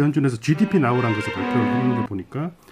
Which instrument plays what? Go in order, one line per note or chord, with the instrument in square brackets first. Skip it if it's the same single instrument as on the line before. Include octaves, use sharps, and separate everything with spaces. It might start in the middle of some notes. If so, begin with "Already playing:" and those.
[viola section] G3
A#4 C5 A5
[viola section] G#3 C#4 F#4 [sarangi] B3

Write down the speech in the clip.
연준에서 GDP 나오라는 것을 발표를 했는데 보니까